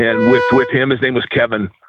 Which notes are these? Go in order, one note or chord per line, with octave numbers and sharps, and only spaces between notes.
B4